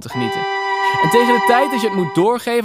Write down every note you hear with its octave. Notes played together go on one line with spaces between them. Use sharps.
G4 B5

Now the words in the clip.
te genieten. En tegen de tijd dat je het moet doorgeven